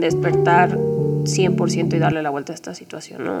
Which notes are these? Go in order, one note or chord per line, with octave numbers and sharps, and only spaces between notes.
D3 F#4
G4
F#3 A3 A4
A#4
D3 A4
F#3 A3
D3